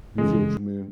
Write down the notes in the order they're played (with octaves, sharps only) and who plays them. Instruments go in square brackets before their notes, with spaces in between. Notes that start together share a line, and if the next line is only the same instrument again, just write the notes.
[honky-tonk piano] F#1 F#2 E3 A3 C#4 [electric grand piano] G#3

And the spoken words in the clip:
yüz ölçümünün